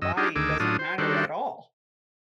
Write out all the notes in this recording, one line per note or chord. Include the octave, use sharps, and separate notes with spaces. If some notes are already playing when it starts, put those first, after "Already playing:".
F#2 D#5 E6
D4 D#4 F4 G4 G#4
D2 D#3 G#4 D6 E6
A2 F#3 D4 F4 D#6
C5
D#3 G3 D4 F#4 A4 C5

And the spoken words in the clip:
body doesn't matter at all.